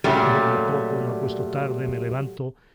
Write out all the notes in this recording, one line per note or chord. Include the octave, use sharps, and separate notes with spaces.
A#2 C#3 F#3 G3 A3 G4